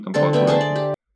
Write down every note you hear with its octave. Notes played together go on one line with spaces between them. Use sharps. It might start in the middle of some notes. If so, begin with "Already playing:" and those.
D3 C4 A4 A5
A3 B3 E5 G5
G#4 C5 E5 A5
D5
G4